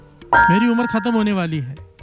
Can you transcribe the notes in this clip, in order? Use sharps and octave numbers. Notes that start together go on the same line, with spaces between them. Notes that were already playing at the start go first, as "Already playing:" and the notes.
A#5 F6 G6 G#6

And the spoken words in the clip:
मेरी उम्र खत्म होने वाली है।